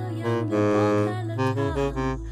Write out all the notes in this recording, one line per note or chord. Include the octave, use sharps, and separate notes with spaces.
A#2
G#2
C3
C#3
C#3
C3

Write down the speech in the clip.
样的拨开了它。